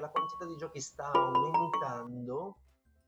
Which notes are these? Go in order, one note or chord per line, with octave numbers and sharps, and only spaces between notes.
C#6
F4 G#4 B4 B5
B5
A#5
C#6